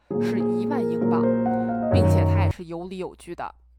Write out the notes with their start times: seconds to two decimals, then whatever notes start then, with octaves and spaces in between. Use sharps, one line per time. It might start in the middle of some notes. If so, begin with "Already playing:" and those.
0.10 A#2 F#3 G#4
0.40 G#4
0.71 A#4
1.01 A#2 F#3 A#4
1.23 C5
1.46 F#5
1.69 F5
1.82 D#5
1.91 F#2 D#3 F#3 C#5